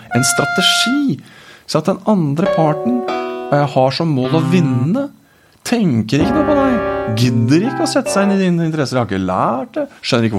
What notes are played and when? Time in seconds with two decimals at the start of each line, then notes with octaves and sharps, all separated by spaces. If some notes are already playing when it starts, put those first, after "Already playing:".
0.12 F5
2.46 F#4 C#5 D5
3.08 B3 E4
4.25 C3
6.20 G#1 C#2 C#4 G4 D5 F5
7.24 C3
7.64 E4 G5 G#5
8.06 F#2 D5 E7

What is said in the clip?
En strategi så at den andre parten eh, har som mål å vinne, tenker ikke noe på deg. Gidder ikke å sette seg inn i dine interesser, har ikke lært det, skjønner ikke